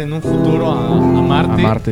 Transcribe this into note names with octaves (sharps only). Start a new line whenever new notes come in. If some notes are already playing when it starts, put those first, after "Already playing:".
C3 E3 G#3
F2 C3 F3